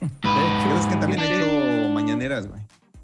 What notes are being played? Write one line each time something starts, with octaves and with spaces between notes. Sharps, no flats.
G#2 B4
D4